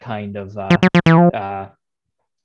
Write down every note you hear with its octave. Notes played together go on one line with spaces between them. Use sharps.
F3
F#3
F3
E3
F3